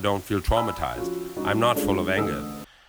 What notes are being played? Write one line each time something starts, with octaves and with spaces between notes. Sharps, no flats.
D5 F5 G#5 B5 E6
F3 C#4 F4 F#4
G3 C#4 D#4 F#4
G3 G#3 C#4 D4 F4 A4
A1 D2 A4 D#6 E6